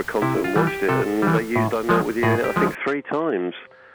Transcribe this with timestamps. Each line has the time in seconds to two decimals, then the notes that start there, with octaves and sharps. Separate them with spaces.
0.22 C3 E4
0.44 F4
0.56 E3 G3
0.67 G4
0.89 C3 A4
1.22 E3 G3
1.56 A2
1.89 F3 G#3
2.23 A2 G#4
2.44 G4
2.56 F3 G#3